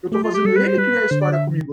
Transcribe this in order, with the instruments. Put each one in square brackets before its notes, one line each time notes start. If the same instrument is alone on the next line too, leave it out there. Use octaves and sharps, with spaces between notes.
[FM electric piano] A3 [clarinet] G4
[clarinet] F4
G4
[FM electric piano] G3 [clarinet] A4
[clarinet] B4
C5
[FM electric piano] G3 [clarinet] B4
[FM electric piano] D3 [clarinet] C5
[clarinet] D5
E5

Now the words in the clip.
Eu estou fazendo ele criar a história comigo.